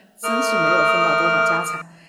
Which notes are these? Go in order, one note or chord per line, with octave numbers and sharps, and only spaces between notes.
A3 A#4 D#6 F6